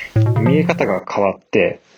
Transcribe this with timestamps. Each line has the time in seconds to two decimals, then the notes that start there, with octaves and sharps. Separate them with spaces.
0.16 A2
0.26 B2
0.36 C#3
0.46 F3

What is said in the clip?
見え方が変わって、